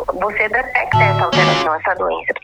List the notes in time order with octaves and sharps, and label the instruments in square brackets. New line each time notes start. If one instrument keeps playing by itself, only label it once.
[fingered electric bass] A2 D3 [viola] F#4 E5 [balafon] A5
[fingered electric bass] D#3 A#3 [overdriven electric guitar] C#4 F4 [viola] F#4 D6